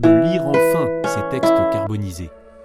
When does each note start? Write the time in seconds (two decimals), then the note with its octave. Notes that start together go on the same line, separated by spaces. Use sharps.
0.03 E3
0.54 B4
1.04 C#4
1.43 E4